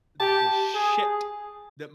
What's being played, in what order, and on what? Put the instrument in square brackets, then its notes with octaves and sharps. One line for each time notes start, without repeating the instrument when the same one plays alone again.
[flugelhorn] G4 [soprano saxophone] A5
[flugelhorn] G#4